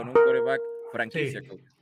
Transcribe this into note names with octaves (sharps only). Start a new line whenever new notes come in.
A#4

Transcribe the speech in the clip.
un coreback franquicia.